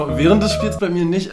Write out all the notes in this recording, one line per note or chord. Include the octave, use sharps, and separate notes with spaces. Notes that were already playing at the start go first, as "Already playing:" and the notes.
D#2 D#3 A#3 D#5
E5
E5
D#5
C#5